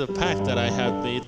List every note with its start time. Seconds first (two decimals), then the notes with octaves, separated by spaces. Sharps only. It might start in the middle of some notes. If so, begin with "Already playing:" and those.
0.08 G3
0.24 G2
0.39 G2
0.55 G2
0.69 G2
0.85 D4 A4